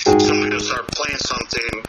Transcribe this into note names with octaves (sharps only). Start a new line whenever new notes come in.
G#2 F#4 G#4 G5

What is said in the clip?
somebody will start playing something